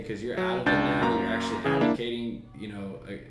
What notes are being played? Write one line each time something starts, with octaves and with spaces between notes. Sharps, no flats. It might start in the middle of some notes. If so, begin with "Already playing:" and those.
F#3
C#2 D4 G6 A6
F#2 A#3 A#5
C#3 E3 G#4
A#3 D4 E4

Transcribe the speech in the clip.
Because you're out of it now. You're actually advocating you know